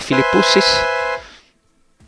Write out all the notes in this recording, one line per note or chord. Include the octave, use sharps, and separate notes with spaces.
B4 C5 E5 G#5 C6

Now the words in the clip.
Filippussis?